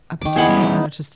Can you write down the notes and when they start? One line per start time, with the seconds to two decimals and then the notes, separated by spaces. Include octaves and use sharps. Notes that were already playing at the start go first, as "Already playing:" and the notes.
0.22 D#3 D6
0.36 E2 B3 E4 G#4 C5 F#5
0.48 E3 G3 C#4
0.61 D#4 E4